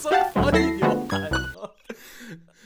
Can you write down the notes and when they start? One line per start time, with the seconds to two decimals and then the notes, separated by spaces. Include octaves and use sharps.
0.11 F#4 G4 F5 F#5 A5
0.36 C2 A2 D3 F#3 G#3
0.52 D#2 F#3 E4 A4 A#6 C7
0.82 D3 F3 G#3 A3 B3 F#4
1.11 G2 G#6
1.31 C2 F#6